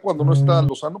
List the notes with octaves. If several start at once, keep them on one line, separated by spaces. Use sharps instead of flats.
C#3